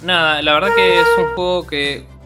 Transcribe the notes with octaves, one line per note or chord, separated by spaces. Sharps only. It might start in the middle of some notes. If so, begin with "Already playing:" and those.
A#4
A#4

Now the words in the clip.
Nada, la verdad que es un juego que